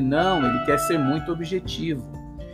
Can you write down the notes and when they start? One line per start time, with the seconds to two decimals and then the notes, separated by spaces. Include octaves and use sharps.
0.14 F#5
0.40 E5
0.67 E5
0.93 G#5
1.03 F#5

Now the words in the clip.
Não, ele quer ser muito objetivo.